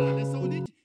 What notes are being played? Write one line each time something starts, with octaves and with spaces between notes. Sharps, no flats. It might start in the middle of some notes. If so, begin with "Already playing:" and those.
Already playing: C#3 B4
F#3